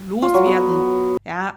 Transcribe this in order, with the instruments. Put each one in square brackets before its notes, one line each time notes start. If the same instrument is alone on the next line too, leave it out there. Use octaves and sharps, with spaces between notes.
[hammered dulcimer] F4
F#3
B3